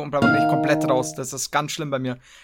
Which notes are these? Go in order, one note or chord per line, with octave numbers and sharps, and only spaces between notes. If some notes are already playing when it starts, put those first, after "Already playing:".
D#3 F5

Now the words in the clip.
und bla bla bin ich komplett raus. Das ist ganz schlimm bei mir.